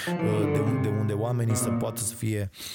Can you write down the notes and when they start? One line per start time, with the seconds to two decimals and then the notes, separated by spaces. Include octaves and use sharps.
0.07 F3
0.19 E3
0.31 D#3
0.42 D3
0.54 C#3
0.67 C3
1.50 B2
1.61 A#2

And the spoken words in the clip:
uh, de, de unde oamenii să poată să fie